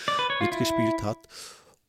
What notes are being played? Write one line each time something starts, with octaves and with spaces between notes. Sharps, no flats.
D5
B4
C#5
F4
E4